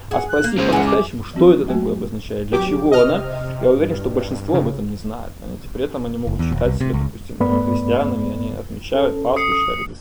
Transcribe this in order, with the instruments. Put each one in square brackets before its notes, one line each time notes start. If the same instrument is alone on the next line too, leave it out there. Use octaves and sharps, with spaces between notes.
[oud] G#4 [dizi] F#5
[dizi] F#6
[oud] A#3
[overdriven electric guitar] C#3 G#3 [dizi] C5
[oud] E4 G#4 [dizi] F#5
[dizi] D6
[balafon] E3 F#3 C4 F#4
F#3 A3 A#3 F#4
[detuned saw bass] F1 [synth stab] F#3 G4 D6
[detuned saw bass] C3 [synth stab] D#5 F6
[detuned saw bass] G2
[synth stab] C#3
[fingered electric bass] F#1
E2
E1
C2
C3
C#2
[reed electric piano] G2 A3 B3 D5 B5
C#4 A4
[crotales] D#6 C7 C#7
D#6